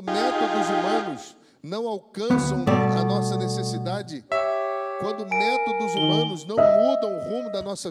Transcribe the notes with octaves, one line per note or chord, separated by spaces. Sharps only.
D#4 F4 G4 G#4
D2 G#2 B3
B2 G3 A3 D5
G4 C#5 E5
A#4 G#5 D7
D#3 G7
D#5 E5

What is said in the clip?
métodos humanos não alcançam a nossa necessidade, quando métodos humanos não mudam o rumo da nossa